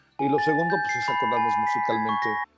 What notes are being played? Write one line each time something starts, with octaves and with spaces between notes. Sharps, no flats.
G#5
A6
G6
C7
B5
G#5
B6
G#6
C#6
A#6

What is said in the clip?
y lo segundo, pues es acordarnos musicalmente